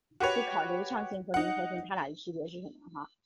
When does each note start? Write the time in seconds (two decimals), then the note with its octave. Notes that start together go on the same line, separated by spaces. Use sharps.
0.20 F#4 G4 B4 C#5
1.34 D#4 F#5